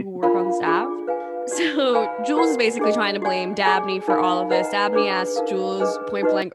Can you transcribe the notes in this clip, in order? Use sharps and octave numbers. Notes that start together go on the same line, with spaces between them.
D4 F4 A#4 F5 B5
D4 F4 G#4 D5
B4 F5 G#5
D#4 F#4 D5
B4 D5 F5 G#5 B5
F#4 A#4 D5 F#5
D4 G#4 D#5
F#4 D5 G#5
G#4 D5 G#5
D#4 A#4 F5 G#5 B5
B4 D#5 F#5 A#5
D4 G#4 B4 D5
D#4 A#4 F5
D4 G#4 B4 D#5 G#5
D#4 F#4 B4 D#5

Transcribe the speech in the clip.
who work on staff. So Jules is basically trying to blame Dabney for all of this. Dabney asks Jules point blank,